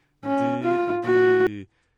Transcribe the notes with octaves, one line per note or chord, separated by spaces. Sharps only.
C#4
F4
F#4